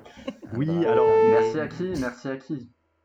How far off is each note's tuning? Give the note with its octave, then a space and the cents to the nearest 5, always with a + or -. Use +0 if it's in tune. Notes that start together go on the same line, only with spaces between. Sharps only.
A4 +10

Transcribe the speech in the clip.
Oui, drame alors, arrivé. Merci à qui Merci à qui